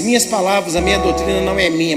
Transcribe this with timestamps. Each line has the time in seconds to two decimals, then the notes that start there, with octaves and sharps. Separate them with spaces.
0.15 F#3
0.78 C#2 E3 B3 F#4 A#4